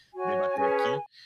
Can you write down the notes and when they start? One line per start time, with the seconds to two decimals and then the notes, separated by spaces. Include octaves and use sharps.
0.13 F#4 C#5 G#5
0.55 C#4 G#4 B4